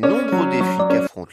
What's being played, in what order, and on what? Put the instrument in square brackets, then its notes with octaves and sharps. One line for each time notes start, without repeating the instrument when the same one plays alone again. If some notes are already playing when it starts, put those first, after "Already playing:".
[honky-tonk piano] C#4 [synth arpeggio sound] D5
[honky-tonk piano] F#3
[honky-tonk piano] F#3 [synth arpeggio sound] C#5
[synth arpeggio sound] D5
[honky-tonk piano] C#4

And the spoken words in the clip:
nombreux défis qu'affronte